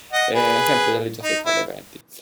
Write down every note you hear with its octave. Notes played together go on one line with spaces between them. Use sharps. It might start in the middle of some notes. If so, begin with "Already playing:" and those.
D#5 F#5
G#4 B4
D#4
E4